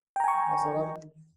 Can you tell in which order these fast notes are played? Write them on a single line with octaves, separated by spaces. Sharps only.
G5 A#5 G#5 C#6